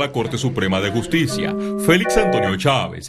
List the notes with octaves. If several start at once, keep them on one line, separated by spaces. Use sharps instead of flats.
G#3 G4
F#4 B4 D5 D#5 G5